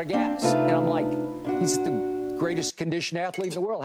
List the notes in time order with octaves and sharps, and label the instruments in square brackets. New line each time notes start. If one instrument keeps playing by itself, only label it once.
[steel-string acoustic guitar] A#3 C4 D4
C3 A3 D4 D#4 F4 B4
A#2 D4 F#4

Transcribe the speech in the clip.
of gas. And I'm like, He's the greatest conditioned athlete in the world.